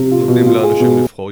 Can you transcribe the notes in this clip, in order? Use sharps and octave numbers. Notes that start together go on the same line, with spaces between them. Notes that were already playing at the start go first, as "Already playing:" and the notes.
Already playing: C3
F4
B2
F4
G#4
B2